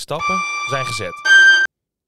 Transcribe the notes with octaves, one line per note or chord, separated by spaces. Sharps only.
D6
G6